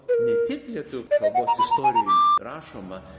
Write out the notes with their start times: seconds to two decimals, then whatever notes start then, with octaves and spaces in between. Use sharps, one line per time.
0.09 B4
0.14 A#4
1.11 D5
1.23 D#5
1.35 F#5
1.47 A#5
1.59 B5
1.71 A#5
1.84 G#5
1.95 A#5
2.08 D6